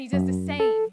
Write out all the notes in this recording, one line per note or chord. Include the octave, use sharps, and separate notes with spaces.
F#2
A4